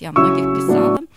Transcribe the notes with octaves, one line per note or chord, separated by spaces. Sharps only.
C#3 F#3 C#4 E4 C#6 E6
A2 F#3 B3 D4